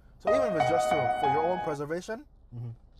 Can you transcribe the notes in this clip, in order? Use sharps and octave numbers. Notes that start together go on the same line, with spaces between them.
D#5
F#5
F#5
G#5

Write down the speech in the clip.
So even if it's just to for your own preservation, Mm-hmm.